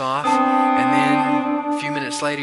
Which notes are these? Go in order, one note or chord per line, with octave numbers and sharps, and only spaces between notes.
B3 C4 D4 A5 D#6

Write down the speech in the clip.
off, and then a few minutes later